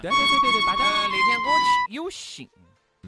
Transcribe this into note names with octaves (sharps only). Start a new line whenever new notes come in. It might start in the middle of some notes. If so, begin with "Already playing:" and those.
C#6
C#6
C#6
C6
B5